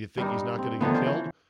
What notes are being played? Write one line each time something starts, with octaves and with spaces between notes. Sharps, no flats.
G2 G3 D#4
C4
D3 D#3 F3 B3
C#4 C5
E3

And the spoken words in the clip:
you think he's not going to get killed,